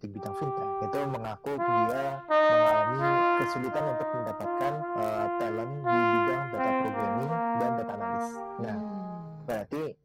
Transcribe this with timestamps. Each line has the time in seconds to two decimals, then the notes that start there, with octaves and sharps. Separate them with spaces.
0.16 G4
1.58 F4
2.30 D#4
3.01 F4
3.72 D#4
4.43 F4
4.80 F4
5.15 F4
5.86 F4
6.58 C4
6.94 A#3
7.29 A#3
8.00 A#3
8.36 G4
8.72 G#3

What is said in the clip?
di bidang fintech itu mengaku dia mengalami kesulitan untuk mendapatkan uh, talent di bidang data programming dan data analis. Nah, hmm. berarti